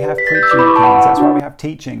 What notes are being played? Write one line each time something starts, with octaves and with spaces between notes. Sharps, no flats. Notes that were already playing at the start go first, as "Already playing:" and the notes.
Already playing: G4 B4 D5
B6
A6
G6
E6
E4 B4 D5 D6
B5
C#6
A5
F#5
D4 F#4 C#5